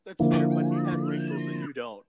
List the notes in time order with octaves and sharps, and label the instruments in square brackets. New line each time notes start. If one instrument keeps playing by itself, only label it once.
[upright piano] D3 F3 A#3 E4